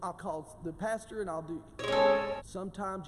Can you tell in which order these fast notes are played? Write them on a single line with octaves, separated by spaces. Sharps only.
C#5 G#3 C#4 A4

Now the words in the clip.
I'll call the pastor and I'll do. Sometimes